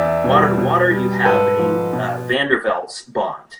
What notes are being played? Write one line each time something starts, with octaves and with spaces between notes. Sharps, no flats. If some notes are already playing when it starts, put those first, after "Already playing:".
Already playing: E2 D5 E5
B2 G3
B2
G3
G#2 A4 B4
F3
B2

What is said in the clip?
water to water, you have a uh, van der Waals bond